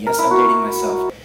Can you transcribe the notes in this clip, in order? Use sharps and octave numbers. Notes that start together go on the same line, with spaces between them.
A#4
E4
F#4